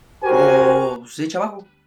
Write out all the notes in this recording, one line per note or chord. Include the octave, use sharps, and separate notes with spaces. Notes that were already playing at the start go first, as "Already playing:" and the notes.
F#4 G4 A#4 C5 G#5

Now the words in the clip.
O se echa abajo.